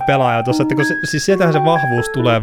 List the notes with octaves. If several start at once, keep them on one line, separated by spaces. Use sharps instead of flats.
G5
D#4
G#6
F#4
G5
G#6
A4
E4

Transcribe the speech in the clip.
pelaajaa tuossa, että kun se, siis sieltähän se vahvuus tulee